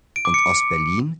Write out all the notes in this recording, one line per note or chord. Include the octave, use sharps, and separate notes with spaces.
D7
D6
C#7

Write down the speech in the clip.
und Ostberlin